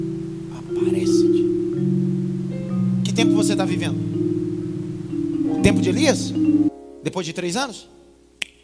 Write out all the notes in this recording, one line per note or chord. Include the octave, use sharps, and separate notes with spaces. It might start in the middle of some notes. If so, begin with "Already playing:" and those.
Already playing: C3 D#3 F#3 E4 F#4
F4
A#2 F#3 E4 F#4
E4
D#4 F4
D#4 F4
C#3 F#3
B2 F#3
D4 E4
A2 E3
D#4 F4
C3 D#3 F#3
D4 E4
C#4 D#4
A2 F#3 C4 D4
D#4
D4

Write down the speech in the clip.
aparece-te. Que tempo você está vivendo? O tempo de Elias? Depois de três anos?